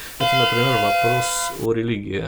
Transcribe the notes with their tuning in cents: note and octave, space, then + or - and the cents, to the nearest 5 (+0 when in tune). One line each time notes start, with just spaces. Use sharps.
B4 +40 F5 -10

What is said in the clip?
это, например, вопрос о религии.